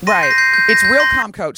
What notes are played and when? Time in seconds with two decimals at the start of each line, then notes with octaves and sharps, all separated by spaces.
0.07 C6 A#6 D#7
0.23 G6 C7
0.31 A#6
0.38 G6 C7
0.54 G6
0.69 G6 A#6
0.85 G6
1.00 C6 A#6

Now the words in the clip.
Right. It's Real Com Coach.